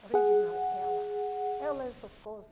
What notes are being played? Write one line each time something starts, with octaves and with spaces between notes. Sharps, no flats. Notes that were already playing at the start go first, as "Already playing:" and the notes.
G#4 F#5